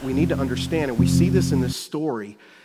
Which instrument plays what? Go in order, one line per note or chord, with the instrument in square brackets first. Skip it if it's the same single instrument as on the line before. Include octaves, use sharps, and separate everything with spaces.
[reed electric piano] E2 C3 F3 C4
E2 C3 F3 C4